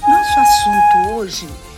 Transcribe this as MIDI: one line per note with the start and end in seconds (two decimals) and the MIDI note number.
0.04 1.15 80